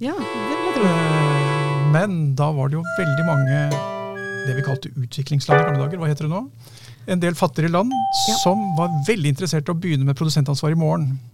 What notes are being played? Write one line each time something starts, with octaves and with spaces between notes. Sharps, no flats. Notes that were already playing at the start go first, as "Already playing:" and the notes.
E4 F4 G4 A4 B4 C#5
E5 F6
G#6
G3 D5 B5
G#6
G#4 B4 D5 F#5
G5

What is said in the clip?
Ja, det vil jeg tro. Eh, men da var det jo veldig mange det vi kalte utviklingsland i gamle dager. Hva heter det nå? En del fattigere land ja. som var veldig interessert i å begynne med produsentansvar i morgen.